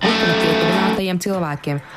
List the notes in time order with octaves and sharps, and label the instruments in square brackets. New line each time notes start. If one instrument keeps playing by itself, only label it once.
[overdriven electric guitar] F#2 A3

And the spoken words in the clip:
Putina pietuvinātajiem cilvēkiem,